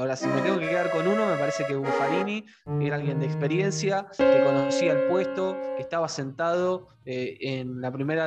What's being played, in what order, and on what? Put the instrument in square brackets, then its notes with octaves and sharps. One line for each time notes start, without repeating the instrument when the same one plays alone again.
[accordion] G3 C4 E4 D#5
C#5 E5
B3 C#4 G#4 A#4
[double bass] D3
D#3
[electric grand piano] C#4 C5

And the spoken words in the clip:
Ahora, si me tengo que quedar con uno, me parece que Buffarini era alguien de experiencia, que conocía el puesto, que estaba sentado eh, en la primera